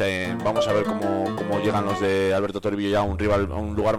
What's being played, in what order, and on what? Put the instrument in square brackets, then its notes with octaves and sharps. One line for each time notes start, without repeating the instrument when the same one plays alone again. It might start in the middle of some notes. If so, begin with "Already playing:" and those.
[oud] A#2
E2
D5
E3
A3
E4
A2
F3
D#3
A2
F#2
F#4
[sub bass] E2